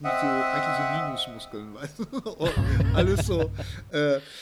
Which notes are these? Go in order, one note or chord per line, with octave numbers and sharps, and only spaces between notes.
C4 D#5 E5 F#5
B1 G2 A#2 C#3